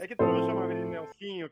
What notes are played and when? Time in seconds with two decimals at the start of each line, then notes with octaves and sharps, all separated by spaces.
0.19 A2 F3 A3 C4 A4 C5